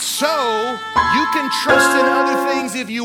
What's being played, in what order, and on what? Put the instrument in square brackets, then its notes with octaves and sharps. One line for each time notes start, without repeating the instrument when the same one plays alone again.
[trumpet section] A4
[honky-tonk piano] B5 C6 G#6
[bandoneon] C#4 F4 [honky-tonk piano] C5 F6 G#6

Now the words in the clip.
so, you can trust in other things if you